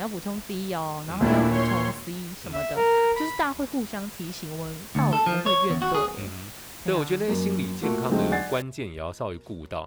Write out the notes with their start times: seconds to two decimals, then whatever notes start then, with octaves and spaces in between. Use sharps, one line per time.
1.20 D#2 A#2 A3 D4 E4
1.50 C#5 C6
2.54 E5
2.76 A#4
3.16 B5
4.95 D2
5.13 A4
5.26 F3
5.46 C#5
5.70 E2
5.82 F#4
5.95 G#4
7.28 F#2 A#3
7.82 A3 A#3 F4 F#4
8.10 D3 F#3 G#3 A3 C4 D#4
8.32 D5 F#5 G#5 A6 C7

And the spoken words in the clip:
要补充 D 哦，然后要补充 C 什么的，就是大家会互相提醒，我们倒也不会怨怼、嗯对，我觉得那些心理健康的关键也要稍微顾到。